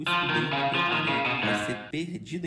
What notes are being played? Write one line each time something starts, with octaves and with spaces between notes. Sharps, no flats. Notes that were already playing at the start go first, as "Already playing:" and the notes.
F3
D#3
C#3
F3
D#3
C#3
B2
G#2